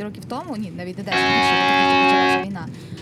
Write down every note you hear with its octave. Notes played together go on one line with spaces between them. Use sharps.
C#4 F#4